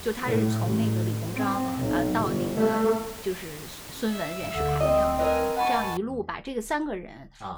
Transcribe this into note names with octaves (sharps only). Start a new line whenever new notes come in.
A2
A1
C4
B1
G1
A3
E5
D2 D3 E6
C4 D#5
A#4 B4 D#5 G#5
F#5 G#5 A5 B5 C#6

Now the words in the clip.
就它是从那个李鸿章、啊。呃到那个就是孙文、袁世凯那样这样一路把这个三个人啊。